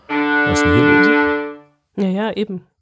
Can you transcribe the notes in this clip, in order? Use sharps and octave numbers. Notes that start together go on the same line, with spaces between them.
D3 D4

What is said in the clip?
was ist denn hier los? Mhm. Ja, ja, eben.